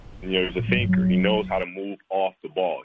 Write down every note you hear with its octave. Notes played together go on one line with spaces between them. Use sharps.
A#2
F#3
G#2
F#3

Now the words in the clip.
you know, he's a thinker. He knows how to move off the ball.